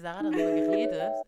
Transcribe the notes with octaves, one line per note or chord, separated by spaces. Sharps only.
D#4
G#4 B4 E5
D#4
G#4 B4 E5
C#5
E5 G5